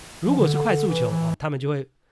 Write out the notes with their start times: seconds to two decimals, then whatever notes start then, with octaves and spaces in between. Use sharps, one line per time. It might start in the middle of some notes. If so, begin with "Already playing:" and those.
0.25 F3
0.38 D3
0.53 D3
0.67 D3
0.88 E3
1.10 E3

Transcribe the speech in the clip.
如果是快速球啊，他们就会